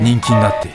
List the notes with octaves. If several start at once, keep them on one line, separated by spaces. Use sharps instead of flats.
D5 D#5 A5 C#6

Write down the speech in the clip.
人気になって。